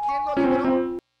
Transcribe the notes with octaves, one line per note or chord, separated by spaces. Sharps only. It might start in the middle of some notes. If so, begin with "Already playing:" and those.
Already playing: G#5
C#6
C#4 F4
C4
C#4
C4 F4